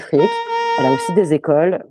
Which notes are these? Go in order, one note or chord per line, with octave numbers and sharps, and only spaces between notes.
A#4
A#4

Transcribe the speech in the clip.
fric, elle a aussi des écoles.